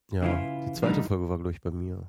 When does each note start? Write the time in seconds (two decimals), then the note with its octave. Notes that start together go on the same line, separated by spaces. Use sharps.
0.22 C#3 E3 E4 F4
0.82 D3 F3 G3 A3 C4 D#4